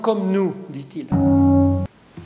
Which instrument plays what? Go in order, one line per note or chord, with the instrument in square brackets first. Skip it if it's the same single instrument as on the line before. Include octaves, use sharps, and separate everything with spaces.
[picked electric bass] F#2 D#3 F#3 [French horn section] C#4